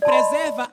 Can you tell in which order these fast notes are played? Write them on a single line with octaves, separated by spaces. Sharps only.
D5 A5 C6 B5 D#5